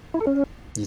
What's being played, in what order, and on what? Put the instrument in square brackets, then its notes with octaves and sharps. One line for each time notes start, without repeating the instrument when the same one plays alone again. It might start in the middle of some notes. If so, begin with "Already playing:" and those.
[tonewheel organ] E4
A4
C#4